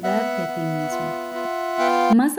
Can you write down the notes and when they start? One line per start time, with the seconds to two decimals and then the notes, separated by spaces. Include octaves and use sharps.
0.03 B3 E5 F#5
0.48 B3
0.91 F4
1.35 F4
1.79 B3 F5 G5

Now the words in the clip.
darte a ti mismo. Más